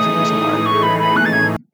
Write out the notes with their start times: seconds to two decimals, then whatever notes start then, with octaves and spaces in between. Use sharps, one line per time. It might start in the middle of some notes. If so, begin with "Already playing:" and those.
Already playing: A2 E3 A3 D#4 G#4 D#6
0.66 C#6
0.82 B5
0.99 B5
1.16 F#6
1.25 A6
1.33 G#6